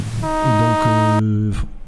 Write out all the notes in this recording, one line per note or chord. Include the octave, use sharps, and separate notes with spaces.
D#4